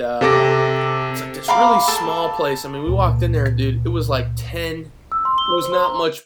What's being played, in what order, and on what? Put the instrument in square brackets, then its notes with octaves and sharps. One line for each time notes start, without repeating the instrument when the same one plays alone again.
[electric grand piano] C3 A4 D6 A#6
[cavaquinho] F5 A#5 B5 D6
A4 A5
[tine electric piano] C#2 A#2
[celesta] E6
C6
G7
C5
C6
A#5